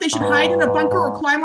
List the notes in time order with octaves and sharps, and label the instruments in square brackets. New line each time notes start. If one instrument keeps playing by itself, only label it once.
[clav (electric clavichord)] A2
[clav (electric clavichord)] G#2 [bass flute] B4
[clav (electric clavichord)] G2
G#2
G#2